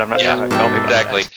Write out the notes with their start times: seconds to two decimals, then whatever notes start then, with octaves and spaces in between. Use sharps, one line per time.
0.14 B2 C5 F5
0.51 G#2 F3 A#3 G4 A4 E5 G5